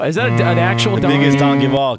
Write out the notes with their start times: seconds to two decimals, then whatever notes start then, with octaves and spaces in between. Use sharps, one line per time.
0.20 A#2
1.02 C#3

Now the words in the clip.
Is that a, an actual The donkey? biggest donkey of all.